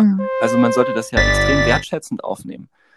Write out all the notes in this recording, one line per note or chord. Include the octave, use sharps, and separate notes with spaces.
C5
G1 D5 A6 B6